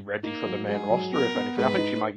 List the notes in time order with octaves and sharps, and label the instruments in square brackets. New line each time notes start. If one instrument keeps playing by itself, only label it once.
[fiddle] A#3 [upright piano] D#4
[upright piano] F#3
[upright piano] G#2 [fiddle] G#4
[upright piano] F#3
[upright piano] B3 [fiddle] A#4
[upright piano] B3
[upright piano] G#2 [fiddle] B4
[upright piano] D#4